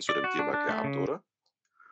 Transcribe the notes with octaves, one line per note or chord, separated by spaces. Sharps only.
D5
F#4
D4
D4
A3
C#3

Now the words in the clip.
zu dem Thema gehabt, oder?